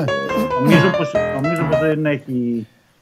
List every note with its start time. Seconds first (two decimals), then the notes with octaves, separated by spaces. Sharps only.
0.08 C#5
0.29 D#2 C5
0.50 B4
0.72 C#3 F3 G#3 C#4 C#5
0.94 D5
1.15 E1 D#5
1.44 E5
1.58 D#2 C#3
1.72 D#5